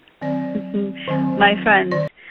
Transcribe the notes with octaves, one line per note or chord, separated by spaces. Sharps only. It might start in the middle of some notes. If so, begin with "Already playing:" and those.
D#3 F#3 C4 D5
D#3 F#3 C4
D#3 D5